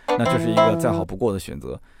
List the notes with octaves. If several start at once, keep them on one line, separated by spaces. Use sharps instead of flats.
B3 D4
E3 C4 E4
C4 E4